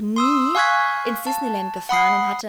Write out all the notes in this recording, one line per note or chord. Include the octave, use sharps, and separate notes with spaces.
C6 D#6 E6
F5 G#5 C#6 F#6 G#6 B6
A5
F#5 B5 D#6 C7